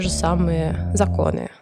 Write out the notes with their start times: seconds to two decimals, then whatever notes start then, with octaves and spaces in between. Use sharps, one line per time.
0.04 D2
0.69 F2